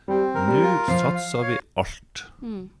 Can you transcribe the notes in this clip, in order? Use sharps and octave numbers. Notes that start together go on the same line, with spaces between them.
G3 C4
A#4
G3
F4
F3 F5
F5
C#5